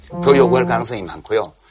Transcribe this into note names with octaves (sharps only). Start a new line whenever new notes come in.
F3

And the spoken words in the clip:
더 요구할 가능성이 많고요.